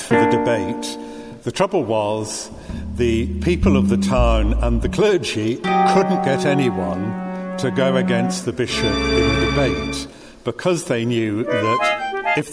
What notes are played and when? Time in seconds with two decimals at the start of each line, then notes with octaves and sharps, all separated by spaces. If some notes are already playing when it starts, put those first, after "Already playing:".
0.11 A#3 D4
2.69 D#2 G3
3.63 F2 G3
4.17 A1
4.82 D3 F#3
5.64 F#3 G4 D#5
8.67 C2 C#3 A3 D6
11.46 D#4 B4 D5
11.61 C6
11.79 D#5 F5 G#5 E6
11.98 G5 G6
12.11 G4
12.24 D#5 F5 G#5 A5